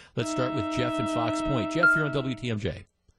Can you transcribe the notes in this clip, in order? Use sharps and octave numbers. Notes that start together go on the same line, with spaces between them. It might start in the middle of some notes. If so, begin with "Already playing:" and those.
D#4 E5
F6